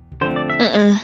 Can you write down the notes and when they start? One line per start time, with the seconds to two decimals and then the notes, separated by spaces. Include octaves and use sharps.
0.21 D3 F3 A3 C4 C5
0.36 D5
0.50 E5